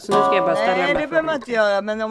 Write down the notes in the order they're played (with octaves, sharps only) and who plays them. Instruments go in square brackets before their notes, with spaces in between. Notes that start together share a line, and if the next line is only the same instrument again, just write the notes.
[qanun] G#3 C#4 [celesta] F#5 B5 D6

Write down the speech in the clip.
Så nu ska jag bara ställa Nej de det behöver man inte göra men om